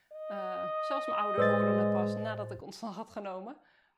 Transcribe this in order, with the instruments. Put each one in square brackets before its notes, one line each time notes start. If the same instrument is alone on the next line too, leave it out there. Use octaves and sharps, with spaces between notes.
[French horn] D#5
[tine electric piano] A2 C5 A6 [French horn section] G#3 [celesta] B4 D5 E6